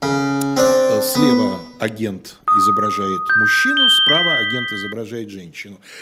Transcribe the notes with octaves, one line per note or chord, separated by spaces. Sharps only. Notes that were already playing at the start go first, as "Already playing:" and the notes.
C#3
C4 D4 D5
B3
D#6
G6
G7
B6